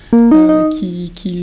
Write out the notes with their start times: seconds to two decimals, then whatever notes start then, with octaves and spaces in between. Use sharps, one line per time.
0.13 A#3
0.31 D#4
0.49 D#4